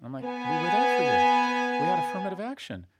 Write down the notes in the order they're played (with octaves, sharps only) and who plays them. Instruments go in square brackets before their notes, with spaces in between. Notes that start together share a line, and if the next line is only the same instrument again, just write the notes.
[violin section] B3 G#5